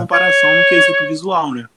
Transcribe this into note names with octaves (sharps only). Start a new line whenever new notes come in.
C#5